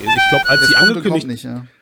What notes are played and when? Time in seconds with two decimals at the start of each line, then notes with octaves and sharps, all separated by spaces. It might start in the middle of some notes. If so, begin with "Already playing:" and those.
0.07 A5
0.17 G5
0.44 F#6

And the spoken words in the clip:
Ich glaube, als Jetzt sie angekündigt, nicht, ja.